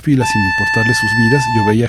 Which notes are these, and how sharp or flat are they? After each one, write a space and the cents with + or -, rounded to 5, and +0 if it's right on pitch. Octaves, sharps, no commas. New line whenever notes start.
A5 +0